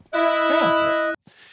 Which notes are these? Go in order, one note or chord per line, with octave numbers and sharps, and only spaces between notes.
E4 D#5 F#6